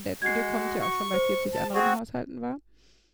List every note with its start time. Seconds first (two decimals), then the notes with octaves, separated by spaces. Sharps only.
0.22 G#3 F#4 G#6 C7
0.82 C#6
1.14 C5
1.53 A5
1.74 C4 F#4 G#4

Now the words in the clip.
der zu dir kommt, ja auch schon bei 40 anderen Haushalten war.